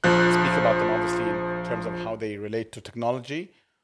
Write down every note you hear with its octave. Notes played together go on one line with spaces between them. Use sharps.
A#1 F3 F#6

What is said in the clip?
speak about them obviously in, in terms of how they relate to technology,